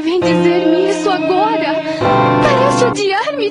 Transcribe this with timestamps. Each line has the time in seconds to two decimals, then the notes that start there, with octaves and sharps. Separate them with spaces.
0.22 F3 D#4
2.01 B2 G3 A3 C4 F4 C6